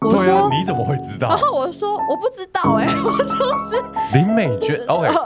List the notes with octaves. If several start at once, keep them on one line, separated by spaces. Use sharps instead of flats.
F#1 F#2 C#3 E3 C#6
C#6
B5
A5
F#5
A5
C#2 C#3 E3 C#6
E6
C#6
E6
C#6
B5
A5
F#5
E5
B4
A4
E5